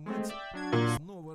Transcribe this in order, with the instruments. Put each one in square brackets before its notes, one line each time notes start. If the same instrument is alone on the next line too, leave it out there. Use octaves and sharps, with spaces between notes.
[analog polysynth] G#3 A3 C4
D5 E5 G5
F#3 D4 G#6
[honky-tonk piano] A#2